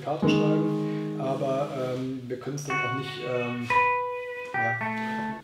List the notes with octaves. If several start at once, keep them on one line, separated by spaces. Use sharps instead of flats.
D#3 G#3
F#4
B4
G4
A3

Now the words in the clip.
Karte schreiben, aber ähm, wir können es dann auch nicht, ähm, ja,